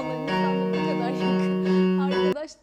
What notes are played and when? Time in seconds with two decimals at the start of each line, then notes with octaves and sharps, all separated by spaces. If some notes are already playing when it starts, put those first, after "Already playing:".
Already playing: D#3
0.28 F#3 A#4
0.73 D#3
1.20 F#3
1.66 F#3
2.11 F#3 B4